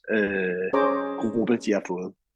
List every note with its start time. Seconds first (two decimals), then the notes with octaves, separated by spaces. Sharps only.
0.73 C#4 G#4 C5 C#5 A#5 D6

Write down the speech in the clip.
øh, gruppe, de har fået.